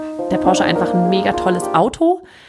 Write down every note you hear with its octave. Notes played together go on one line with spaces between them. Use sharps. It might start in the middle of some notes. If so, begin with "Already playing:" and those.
Already playing: D#4
F3
D#4
F3 D4
D#4
A#3 A#4
G#4
F4
G4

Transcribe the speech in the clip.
der Porsche einfach ein mega tolles Auto,